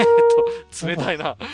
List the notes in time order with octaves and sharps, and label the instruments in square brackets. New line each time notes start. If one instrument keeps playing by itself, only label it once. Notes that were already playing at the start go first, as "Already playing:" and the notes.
Already playing: [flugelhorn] A#4